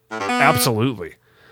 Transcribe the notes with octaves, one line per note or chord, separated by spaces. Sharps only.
A2
G2
B3